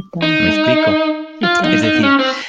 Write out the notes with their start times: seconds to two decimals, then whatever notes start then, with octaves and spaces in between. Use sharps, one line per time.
0.22 D#4
1.43 F4
1.64 D#4
1.83 D#4
2.03 C#4
2.19 C4